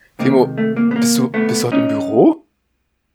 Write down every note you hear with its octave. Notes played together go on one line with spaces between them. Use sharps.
C3 D#3 G#3 A#3 C4
A3
A#3
B3
A#3
A3 B3
C#4 D#4